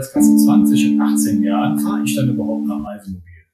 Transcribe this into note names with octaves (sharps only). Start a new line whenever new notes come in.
A3 D4